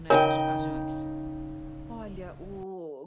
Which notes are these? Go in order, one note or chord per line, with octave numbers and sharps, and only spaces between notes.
C#3 D#4 A#4 C#5 G5 G#5